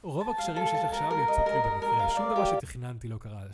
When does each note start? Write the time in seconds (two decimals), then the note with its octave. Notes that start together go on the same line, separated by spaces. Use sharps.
0.21 A5
0.38 F5
0.56 A4
0.75 A5
0.92 A#4
1.11 A#4
1.28 D#5
1.46 A#4
1.64 A#4
1.82 A#4
1.99 F5
2.17 D5
2.36 G4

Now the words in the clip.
רוב הקשרים שיש עכשיו יצאו כאילו במקרה. שום דבר שתכננתי לא קרה.